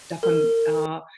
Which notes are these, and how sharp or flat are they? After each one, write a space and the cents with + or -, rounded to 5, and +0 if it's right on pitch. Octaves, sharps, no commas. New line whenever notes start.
A#4 -30